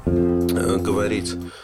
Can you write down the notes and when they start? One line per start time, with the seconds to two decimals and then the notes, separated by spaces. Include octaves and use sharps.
0.07 F2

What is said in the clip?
э, говорить,